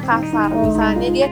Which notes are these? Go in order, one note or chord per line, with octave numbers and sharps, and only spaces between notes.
D#4
D#4
D#4
D#4
F4